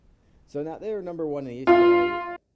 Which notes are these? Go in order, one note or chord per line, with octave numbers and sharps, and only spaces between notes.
F4